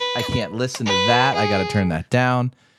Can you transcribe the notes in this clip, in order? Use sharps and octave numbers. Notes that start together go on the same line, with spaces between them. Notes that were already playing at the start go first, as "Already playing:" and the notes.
Already playing: B4
B4
G#4